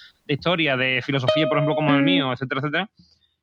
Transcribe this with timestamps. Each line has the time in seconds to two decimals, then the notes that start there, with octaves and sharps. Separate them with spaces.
1.28 D#5
1.89 C#4